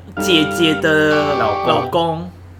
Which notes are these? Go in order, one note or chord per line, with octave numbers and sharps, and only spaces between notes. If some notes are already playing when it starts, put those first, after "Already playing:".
G3 D#4 A4 F5
G4 D5 G#5 C#6